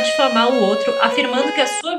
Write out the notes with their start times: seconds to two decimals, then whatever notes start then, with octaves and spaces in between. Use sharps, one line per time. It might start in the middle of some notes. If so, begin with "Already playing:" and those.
Already playing: D#5
0.51 C#5
1.11 B4
1.42 G#4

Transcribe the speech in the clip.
difamar o outro, afirmando que a sua